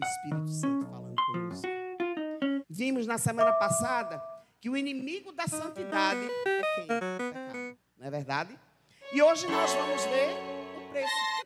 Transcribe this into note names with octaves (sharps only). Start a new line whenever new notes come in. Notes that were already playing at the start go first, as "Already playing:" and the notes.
F#5
D#3
C#4
B1
C6
F3
F#2
F#4
F4
D#4
C#4
E5 D6
D#4
G3
D#4
B3
B4
G4
D#5
A#3
F#3
B3
C4
B3
C#5
F#2 A4
A5 C6 A#6